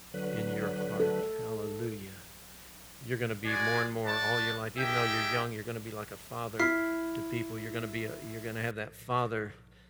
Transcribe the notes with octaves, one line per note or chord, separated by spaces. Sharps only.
D3 F#3 B4
A4
G#3 F#4 D5 G#5
F#4 D5 A5
D#4 G4 G#4 E5 G5
E4 F6 B6 C7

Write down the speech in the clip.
in your heart. Hallelujah. You're going to be more and more all your life, even though you're young, you're going to be like a father to people. You're going to be a, you're going to have that father